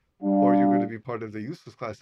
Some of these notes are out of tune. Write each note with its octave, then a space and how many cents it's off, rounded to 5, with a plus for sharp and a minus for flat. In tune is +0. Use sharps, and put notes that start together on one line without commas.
G3 +0 D4 +0 F5 +0